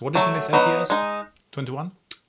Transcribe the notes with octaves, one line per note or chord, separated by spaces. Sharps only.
F#3 A3
F#3 B3 D#4
G#3 D#4